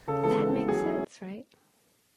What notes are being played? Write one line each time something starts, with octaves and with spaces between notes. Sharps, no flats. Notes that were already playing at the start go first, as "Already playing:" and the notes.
C#3 A4
E3 G#3 B3 A4
C#3
E3 G#3 B3
F#3 G#4
C#4 E4